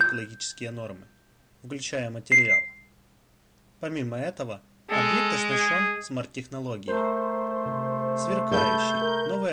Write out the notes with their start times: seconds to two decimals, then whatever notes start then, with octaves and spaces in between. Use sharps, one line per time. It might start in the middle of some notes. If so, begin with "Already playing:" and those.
0.01 G6
2.32 C7
4.90 G#3 A4
5.51 G#4
6.88 A3 A#4 C5
7.66 C3
8.51 A4 B4 G6
9.02 A#4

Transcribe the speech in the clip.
экологические нормы, включая материал. Помимо этого, объект оснащен смарт-технологией. Сверкающий, новый